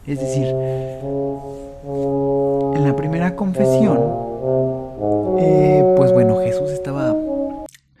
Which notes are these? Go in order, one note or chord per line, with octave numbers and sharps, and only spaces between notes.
C3
C#3
C#3
C3
A#2
C3
G#2
F#3
D#4
C#4